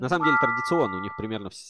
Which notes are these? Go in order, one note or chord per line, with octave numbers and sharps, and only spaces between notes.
A5 D6 E6 F6 B6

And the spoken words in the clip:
На самом деле, традиционно у них примерно